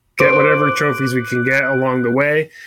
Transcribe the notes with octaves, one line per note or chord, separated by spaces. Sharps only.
C5 D6 F#6